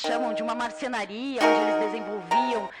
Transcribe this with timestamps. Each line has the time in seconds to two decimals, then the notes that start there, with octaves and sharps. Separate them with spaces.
0.04 D#3
1.41 D#4 F#4 G#4 A#4
2.31 C3 A#5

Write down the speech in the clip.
chamam de uma marcenaria, onde eles desenvolviam